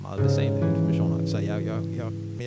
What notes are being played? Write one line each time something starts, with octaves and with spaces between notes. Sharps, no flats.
G#2 C#3
E3